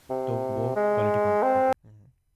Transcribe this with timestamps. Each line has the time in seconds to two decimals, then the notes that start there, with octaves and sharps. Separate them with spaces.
0.10 C3
0.76 G#3
1.43 C4